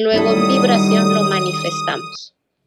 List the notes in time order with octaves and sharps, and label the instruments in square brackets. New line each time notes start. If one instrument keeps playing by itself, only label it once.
[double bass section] D#3 F#3 G3 [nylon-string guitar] C#4 E4 A4 [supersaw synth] D#6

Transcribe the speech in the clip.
luego en vibración lo manifestamos.